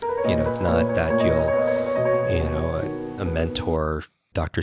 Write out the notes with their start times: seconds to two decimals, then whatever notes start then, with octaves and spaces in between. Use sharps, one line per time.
0.02 A#4
0.09 B4
0.18 C#5
0.24 A#2 D#5
0.46 B4
0.61 B4
0.67 A#2 C#5
0.89 C#5
1.10 A#2 C#5
1.20 D#5
1.30 C#5
1.39 D#5
1.48 C#5
1.54 B3 D#5
1.67 C#5
1.76 D#5
1.86 C#5
1.96 B2 D#5
2.05 C#5
2.40 B2
2.82 D#3
3.26 B3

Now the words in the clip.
You know, it's not that you'll, you know, a mentor, Dr.